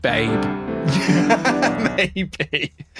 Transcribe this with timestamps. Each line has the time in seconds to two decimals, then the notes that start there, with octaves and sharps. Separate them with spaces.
0.08 D2
0.27 C3 G3 D4 A4
0.47 C3
0.68 E3 A3 C4
0.88 F#2
1.07 D3 G3 B3 D4
1.26 E3
1.46 B3 D4 G4 D5
1.67 B1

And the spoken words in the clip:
Babe. Maybe.